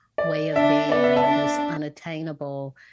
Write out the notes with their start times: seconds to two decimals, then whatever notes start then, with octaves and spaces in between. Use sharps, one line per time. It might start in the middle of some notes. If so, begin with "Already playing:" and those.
0.18 D5
0.55 D4 E5
0.92 B3 D5
1.04 E5
1.16 E5 A5
1.28 D4